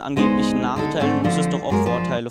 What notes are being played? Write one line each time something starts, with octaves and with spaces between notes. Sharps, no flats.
D2 G#3 B3 D#4 C5
D3 D#4 A4
G#2 D3 A3 C4
D3 F3 D4
F#2 G#3 A#4
F3 D4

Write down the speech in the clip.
angeblichen Nachteilen muss es doch auch Vorteile